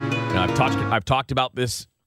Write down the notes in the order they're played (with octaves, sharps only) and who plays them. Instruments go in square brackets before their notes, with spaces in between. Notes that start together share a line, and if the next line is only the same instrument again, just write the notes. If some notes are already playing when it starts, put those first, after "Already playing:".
Already playing: [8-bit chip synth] A#2 C#3 [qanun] C#4 E4
[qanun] B4
E4
A#3
[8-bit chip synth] F#2
[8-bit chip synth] G#2 [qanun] C#4